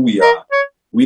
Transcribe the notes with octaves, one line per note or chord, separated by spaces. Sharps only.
A#4
C#5